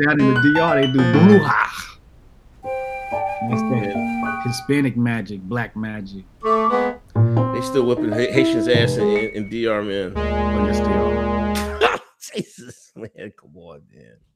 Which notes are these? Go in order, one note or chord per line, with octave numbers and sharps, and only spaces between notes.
G#3
F#6
A5
E5
F#7
F3
A2
A6
C5 G5
D5 G#5 A5
A3 G5 C#6
A#3 F5
C#6 D#6 F#6
A3 C#6 D6
G#3 A#3 B3
A#2
C4
D#4
D#5
E4
F1
G#3
C#7
D2 A#2 G#3